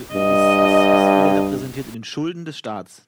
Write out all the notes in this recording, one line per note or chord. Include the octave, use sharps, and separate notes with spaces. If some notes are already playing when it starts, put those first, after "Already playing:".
G2 D#5